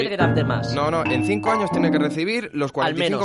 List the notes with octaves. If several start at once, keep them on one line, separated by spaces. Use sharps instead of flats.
E1 A#2 C#3 G#4 F6 G#6
G#2 E7
D5 G#5 A5 B5 C#6 C7
F3 C4 D4 D#4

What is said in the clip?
tiene que dar de más. No, no, en 5 años tiene que recibir los Al menos.